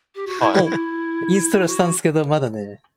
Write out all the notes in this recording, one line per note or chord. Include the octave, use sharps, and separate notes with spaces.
G4
F#4
E4
E4
E4
F#4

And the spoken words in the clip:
はい。おインストールしたんですけど、まだね、